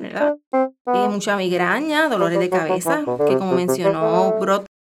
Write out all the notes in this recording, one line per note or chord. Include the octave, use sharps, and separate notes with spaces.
D4
C4
B3
G3
G3
F#3
F#3
E3
B2
D3
C3
C3
C3
G3
A3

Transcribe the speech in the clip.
¿verdad? Eh, mucha migraña, dolores de cabeza, que como mencionó Brot,